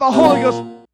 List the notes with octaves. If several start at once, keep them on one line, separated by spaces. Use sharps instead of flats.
C3
A#2
F#3
A#2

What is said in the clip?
the Holy Ghost